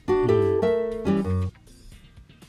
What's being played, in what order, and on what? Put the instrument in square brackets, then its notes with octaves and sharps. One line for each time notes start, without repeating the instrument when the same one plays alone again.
[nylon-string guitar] D4 F#4
E4 G4 A4
A3 A#4 E5
E3 G3 C#4
F#2